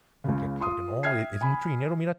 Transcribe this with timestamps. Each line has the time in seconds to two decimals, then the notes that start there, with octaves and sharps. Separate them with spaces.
0.24 C#2 C#3
0.60 F4 C6 D#6
1.03 E5 G5 F6 G#6 C7
1.41 G#5 B5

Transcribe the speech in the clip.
Porque, porque no, es, es mucho dinero, mira,